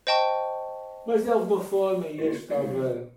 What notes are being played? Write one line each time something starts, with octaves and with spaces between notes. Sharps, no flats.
C5 D#5 G5 A5 C#6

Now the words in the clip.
Mas de alguma forma ele estava